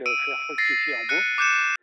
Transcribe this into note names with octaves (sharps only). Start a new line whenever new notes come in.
E6 D7 D#7
A6 A#6 C7
F#6 C#7 D#7
D6 F#6 G6 C#7 E7